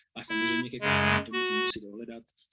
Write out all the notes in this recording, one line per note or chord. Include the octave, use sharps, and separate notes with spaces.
E4
F#2 C#3 G#3
F#4